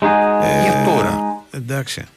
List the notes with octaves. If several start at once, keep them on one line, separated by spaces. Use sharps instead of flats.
G#3 D#4 F#4 G#4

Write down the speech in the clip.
Ε, Για τώρα. Εντάξει.